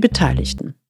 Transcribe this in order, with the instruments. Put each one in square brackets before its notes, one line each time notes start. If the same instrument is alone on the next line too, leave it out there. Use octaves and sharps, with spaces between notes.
[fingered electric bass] C2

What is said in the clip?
Beteiligten.